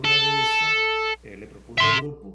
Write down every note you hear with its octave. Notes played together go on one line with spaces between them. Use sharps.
A4
E5 C6